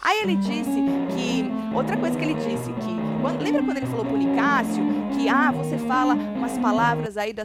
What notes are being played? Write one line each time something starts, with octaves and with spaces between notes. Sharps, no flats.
G3
A#3
C#4
F3
G#3
C4
A3
D#3
B3
D#3
A#3
B2
A3
D#3
B3
D4
C4
B2
C#4
F3
A3
D4
G#3
C#4
B3
D#3
A#3
D4
G#3
C4
B3
D#3